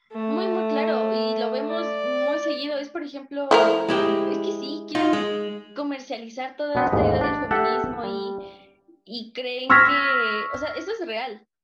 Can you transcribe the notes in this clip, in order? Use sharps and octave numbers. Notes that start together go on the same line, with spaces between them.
A3
D5
F3 A3 E4 A#4
G#3 E4 G4
D#4 F4
G#3
B2 B3 C4
A1 D#2 G#2
D4 D5
G4 A4 E5 F#5
G3
C#6 E6 F6 G#6 A#6 B6